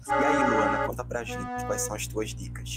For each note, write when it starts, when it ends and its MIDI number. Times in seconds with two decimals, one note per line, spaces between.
0.09 0.86 61
0.09 0.86 62
0.09 0.86 68
1.28 1.88 59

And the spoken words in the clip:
E aí, Luana, conta pra gente quais são as tuas dicas.